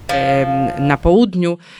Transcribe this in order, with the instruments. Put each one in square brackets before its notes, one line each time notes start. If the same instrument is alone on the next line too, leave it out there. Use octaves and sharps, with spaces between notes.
[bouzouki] F3 [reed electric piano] F5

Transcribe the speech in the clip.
na południu.